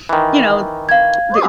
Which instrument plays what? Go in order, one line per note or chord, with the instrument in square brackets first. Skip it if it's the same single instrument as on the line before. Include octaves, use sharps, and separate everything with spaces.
[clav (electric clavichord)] D#3 E3
[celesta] F5 G#6